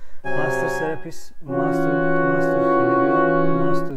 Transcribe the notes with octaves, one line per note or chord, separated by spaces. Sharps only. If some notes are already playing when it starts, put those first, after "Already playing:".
C3 F#3 G#5
E3 C#4 F4 F#4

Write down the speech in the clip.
Master Serapis Master Master Hilarion Master